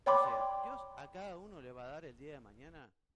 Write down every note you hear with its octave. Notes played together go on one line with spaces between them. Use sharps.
C#5 D5 G5 B5 C6 D6